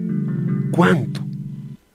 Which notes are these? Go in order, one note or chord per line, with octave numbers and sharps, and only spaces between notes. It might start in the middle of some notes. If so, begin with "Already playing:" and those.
Already playing: F3 A3
D3 G3
C3 F3
F3
D3 G3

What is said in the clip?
¿Cuánto?